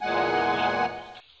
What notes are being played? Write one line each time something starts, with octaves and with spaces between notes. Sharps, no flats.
E2 A#2 G#3 F#5 G#5